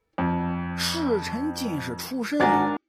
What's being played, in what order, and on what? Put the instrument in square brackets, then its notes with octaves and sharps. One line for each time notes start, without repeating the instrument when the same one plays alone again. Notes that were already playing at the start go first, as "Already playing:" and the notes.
[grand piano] F2
[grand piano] G#1 F#4 A6 [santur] D4 A#4 G#5